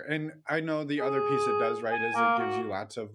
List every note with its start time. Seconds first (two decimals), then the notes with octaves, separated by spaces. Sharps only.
0.99 G#4
1.92 G#5
2.15 A#3
2.39 F#4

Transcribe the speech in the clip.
And I know the other piece it does, right, is it gives you lots of